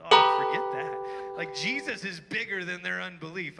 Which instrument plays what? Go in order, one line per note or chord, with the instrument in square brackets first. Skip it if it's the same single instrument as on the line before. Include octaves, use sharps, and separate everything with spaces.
[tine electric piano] G4 B4 [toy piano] A4 A5 A#5